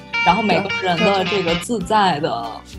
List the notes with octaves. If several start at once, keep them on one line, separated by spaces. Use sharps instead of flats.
A#4
A#4
G#4
F3
F3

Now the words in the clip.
然后每个人的这个自在的